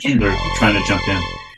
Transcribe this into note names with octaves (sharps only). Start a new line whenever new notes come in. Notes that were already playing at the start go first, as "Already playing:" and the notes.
F1 A5 C6 C#6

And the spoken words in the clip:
Yeah. They're trying to jump in.